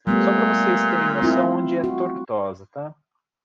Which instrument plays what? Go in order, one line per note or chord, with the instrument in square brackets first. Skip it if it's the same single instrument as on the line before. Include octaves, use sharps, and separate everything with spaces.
[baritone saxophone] A#2 [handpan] G3 A3 B3
[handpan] C4 E4 F4
F#4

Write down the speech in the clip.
só para vocês terem noção onde é Tortosa, tá?